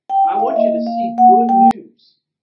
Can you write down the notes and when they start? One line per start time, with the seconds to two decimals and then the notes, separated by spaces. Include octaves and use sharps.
0.10 G5
0.25 E4 G5
0.39 F5
0.47 E5
0.56 A#3 D#5
0.87 A#3 F5
1.17 A#3 F#5
1.49 A#3 G5